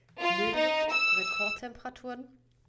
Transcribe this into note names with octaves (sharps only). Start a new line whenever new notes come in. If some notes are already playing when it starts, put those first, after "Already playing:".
F4
D#4
E6